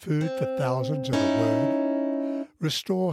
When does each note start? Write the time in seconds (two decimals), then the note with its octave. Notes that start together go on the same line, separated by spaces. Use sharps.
0.21 C4
1.13 C#4 D#4 E4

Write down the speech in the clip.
food for thousands at a word, restore